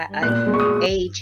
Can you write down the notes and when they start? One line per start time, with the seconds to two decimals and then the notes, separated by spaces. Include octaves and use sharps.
0.22 A#2 F#6
0.46 G#3
0.54 C#6
0.60 D#6